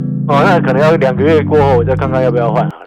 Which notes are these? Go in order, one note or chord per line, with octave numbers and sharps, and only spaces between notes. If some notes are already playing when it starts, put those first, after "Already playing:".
Already playing: C#3 E3 G3 B3
C#3 E3 G3 B3 D4
C3 D#3 G3
G2 D3 F#3 A#3 D4
G1 G2 D#3
C#3 F#3 A#3 D#4
D#3 G3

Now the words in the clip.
哦，那可能要两个月过后，我再看看要不要换好了。